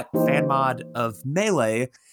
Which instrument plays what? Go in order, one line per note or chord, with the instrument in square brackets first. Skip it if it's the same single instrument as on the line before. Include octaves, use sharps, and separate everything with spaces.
[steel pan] E3 A#3 D#4 G4 C5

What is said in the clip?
fan mod of Melee,